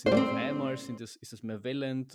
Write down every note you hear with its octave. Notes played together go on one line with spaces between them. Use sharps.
C5
G3
C4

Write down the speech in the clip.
Sind die auf einmal? Sind das, ist das mehr wellend?